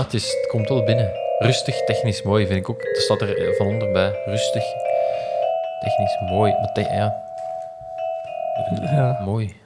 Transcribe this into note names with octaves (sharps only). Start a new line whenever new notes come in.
C5
B4 C#5
C#5 D#5
D5 E5
D#5 F5
A#4 C5
B4
G#4 A#4
A4 B4
B4
A#4 C5
C5 D5
D5 E5
D#5 F5
D5 E5
D#5 F5
E5 F#5
E5 F#5
D#5 F5
D#5 F5
E5 F#5
E5 F#5
D#5 F5
E5 F#5
D#5 F5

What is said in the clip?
het, is, het komt wel binnen. Rustig, technisch mooi vind ik ook. Dat staat er van onderbij. Rustig, technisch mooi. Maar te- ja, Ja. mooi.